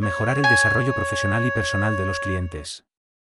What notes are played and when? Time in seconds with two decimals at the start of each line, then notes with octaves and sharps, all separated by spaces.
0.02 C#5
0.44 G#5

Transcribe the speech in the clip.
mejorar el desarrollo profesional y personal de los clientes.